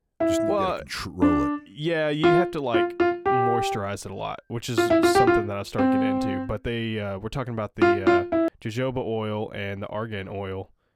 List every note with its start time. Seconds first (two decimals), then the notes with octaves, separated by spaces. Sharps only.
0.20 E4
1.22 D4
2.24 F4
2.74 F4
3.00 F4
3.26 G4
4.78 F4
4.90 E4
5.03 F4
5.15 G4
5.27 F4
5.79 C4
7.82 F4
8.07 F4
8.32 E4